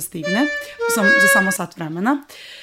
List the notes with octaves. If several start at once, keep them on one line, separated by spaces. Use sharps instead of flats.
D5
A#4
C#5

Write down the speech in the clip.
stigne sam, za samo sat vremena.